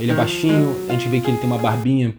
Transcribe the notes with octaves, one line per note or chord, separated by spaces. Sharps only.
D#3
F3
G#3
F#3
F4
G#4
G#4